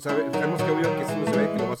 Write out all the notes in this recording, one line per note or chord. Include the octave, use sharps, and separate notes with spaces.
C#4 E4
D#3 F#3
D#3 F#3
D#3 F#3
E3 G#3
A3
E3 G#3
F#3 A3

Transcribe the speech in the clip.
sea, sabemos que obvio que es un USB que lo vas